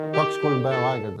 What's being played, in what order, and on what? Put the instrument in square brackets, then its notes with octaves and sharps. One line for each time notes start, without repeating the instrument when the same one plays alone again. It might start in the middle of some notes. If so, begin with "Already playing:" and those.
Already playing: [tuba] D#3
[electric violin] G4
[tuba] D3 [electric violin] G4
[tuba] A#2 [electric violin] A4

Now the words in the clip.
kaks-kolm päeva aega